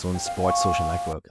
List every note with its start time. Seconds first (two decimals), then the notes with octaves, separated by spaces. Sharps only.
0.14 G5
0.26 F5
0.37 G#5
0.49 C#6
0.61 D6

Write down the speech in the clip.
so ein Sport Social Network.